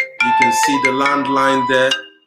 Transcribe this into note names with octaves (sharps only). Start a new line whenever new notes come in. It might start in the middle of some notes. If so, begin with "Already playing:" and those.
A5
B5
B5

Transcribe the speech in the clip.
You can see the landline there.